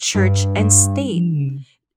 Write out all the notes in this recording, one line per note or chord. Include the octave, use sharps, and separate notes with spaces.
G2
G2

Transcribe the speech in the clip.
church and state Mm.